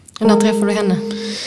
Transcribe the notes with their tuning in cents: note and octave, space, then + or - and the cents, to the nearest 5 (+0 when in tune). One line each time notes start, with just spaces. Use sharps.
G#3 -5 A#4 -40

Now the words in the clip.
När träffade du henne?